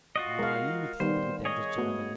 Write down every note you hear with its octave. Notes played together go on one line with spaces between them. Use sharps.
F4 F#4 D#5
G#3 A#4 F5
D#3 G3 B3 C5
G#4 C#5 D#5
A3 B3 F#4